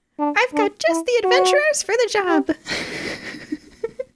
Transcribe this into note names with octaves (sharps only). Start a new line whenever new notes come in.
D4
D4
E4
F#4
G4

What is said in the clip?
I've got just the adventurers for the job.